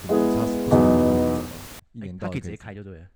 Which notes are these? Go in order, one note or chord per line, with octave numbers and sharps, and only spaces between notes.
G#3 B3 E4 G#4
E2 B2 F#3 B3 D#4